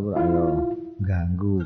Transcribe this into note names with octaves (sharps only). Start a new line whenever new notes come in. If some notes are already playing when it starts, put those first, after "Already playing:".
E4 F4 F5